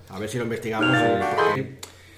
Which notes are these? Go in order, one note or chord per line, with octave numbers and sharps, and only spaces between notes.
E2 G2 D#4 F6 F7
A#2 F5 A6
D3 D4 F#4 G4
E3 G#4 A4 D#5 B5 C6 G6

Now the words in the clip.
A ver si lo investigamos eh, porque